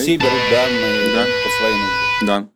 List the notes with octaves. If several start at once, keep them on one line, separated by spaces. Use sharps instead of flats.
B4 A5